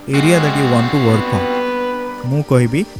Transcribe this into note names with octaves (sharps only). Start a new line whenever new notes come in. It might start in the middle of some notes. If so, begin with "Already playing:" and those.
G#3 C4 F#4
B3 B4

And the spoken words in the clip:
area that you want to work on ମୁଁ କହିବି